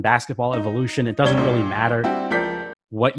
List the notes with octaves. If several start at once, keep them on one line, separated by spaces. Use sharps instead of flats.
D#4
E1 G3 D4 C#5 G#6 G7
A#2 G3 D#4
G3 C4 D4 E4 F#4 G4
C#2 F3 A#4 D5 G6 B6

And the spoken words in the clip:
basketball evolution, it doesn't really matter what